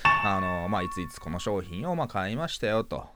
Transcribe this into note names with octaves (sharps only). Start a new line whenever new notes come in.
C#6 A6 E7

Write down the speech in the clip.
あの、まあいついつこの商品をまあ買いましたよと。